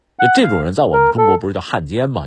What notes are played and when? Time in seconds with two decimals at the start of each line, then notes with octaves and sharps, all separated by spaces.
0.19 F#5
0.44 F5
0.93 A#4
1.18 A4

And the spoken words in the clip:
这种人在我们中国不是叫汉奸吗？